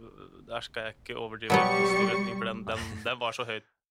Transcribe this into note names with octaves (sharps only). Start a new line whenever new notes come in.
B2 F#3 G3 B3 C#6 C#7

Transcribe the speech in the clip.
der skal, jeg ikke, overdrive i positiv retning, for den, den, den var så høyt